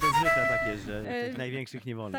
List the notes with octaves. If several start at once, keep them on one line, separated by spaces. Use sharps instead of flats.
C#6
A#5
E5